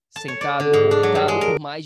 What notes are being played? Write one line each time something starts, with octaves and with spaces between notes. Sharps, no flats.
A5
C#5
D5
D3
G#2
D4
F#3
G2
G#3
A#4